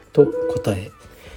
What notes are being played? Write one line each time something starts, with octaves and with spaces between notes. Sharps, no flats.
A#4
E4
B4